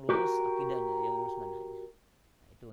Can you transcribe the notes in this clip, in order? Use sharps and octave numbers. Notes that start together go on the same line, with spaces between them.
F#4 G4 A#4